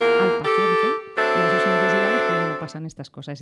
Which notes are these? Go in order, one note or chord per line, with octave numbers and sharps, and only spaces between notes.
E2 A#3 F4 A#4
G4 A4
F#3 C4 D4 A4 E5